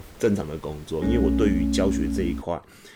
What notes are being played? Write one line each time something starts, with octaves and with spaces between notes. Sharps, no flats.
B1 A3 C#4